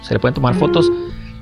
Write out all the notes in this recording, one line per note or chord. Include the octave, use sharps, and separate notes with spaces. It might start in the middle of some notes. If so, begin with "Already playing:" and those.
F#3
G#4
F4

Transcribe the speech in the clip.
Se le pueden tomar fotos.